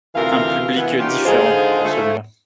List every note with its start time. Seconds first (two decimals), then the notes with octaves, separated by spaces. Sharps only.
0.15 D2 C3 E3 F4 A#4 F5
0.77 E3 B3
1.00 C#4 D#4 F4 G4
1.25 D3 G#3 D#4 F4 G#4 C5
1.85 A3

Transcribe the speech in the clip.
un public différent pour celui-là.